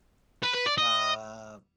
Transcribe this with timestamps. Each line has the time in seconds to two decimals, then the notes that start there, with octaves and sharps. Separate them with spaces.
0.43 B4
0.55 B4
0.66 D5
0.78 D#5